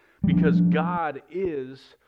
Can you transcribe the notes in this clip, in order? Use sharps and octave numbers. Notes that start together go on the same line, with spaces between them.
F3 G3 C#4 D4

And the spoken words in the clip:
because God is